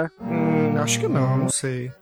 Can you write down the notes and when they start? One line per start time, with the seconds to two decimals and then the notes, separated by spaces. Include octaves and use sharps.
0.22 A#2 G3 A#3
1.07 C3 G3 C4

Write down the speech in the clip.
é? Hum, acho que não, não sei.